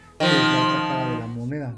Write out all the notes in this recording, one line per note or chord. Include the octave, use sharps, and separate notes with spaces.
D#3 F3